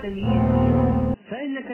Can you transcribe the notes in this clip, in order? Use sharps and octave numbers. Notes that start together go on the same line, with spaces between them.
A#1 D#2 A#2 A3 B3 C4